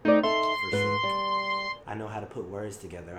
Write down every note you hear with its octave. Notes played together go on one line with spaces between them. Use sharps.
A3 C4 D#4 D5
D#4 A4 E5 C6
G#2 B4
G3